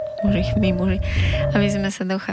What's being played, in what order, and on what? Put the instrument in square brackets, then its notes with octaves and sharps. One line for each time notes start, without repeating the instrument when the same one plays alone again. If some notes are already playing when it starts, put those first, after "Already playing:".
Already playing: [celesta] D5 D#5
E5
[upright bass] B2 [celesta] D#5
[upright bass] A#2
F2
[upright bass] F2 [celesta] D5
[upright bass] E2
F#2
F2
E2
F#2
C3
[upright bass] C#3 [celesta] D#5
[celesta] D5
D#5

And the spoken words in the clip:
muži, my muži, aby sme sa